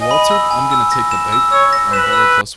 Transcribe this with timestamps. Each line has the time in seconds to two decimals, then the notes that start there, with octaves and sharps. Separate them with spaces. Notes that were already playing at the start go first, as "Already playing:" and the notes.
Already playing: D#5 G#5
0.11 B5
0.31 E6
0.51 G#5
0.71 E6
0.92 A#6
1.11 E7
1.32 E6
1.52 C#5 E6
1.73 A#6
1.93 B4 E7
2.13 E6